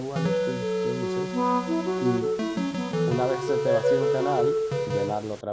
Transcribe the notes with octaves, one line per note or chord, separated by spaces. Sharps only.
E3
F#3 B4
A4
F#4
B3
E4
F#4
F#4
A4
A3 E4
F#3 C#4
F#3 B3
E3 A4
C#3 F#4
F#4
A4
C#5
B4
A4
F#4
A4
A4
C#3 B4
C#3 B4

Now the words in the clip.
wallet que, us- que uses y una vez se te vacía un canal, llenarlo otra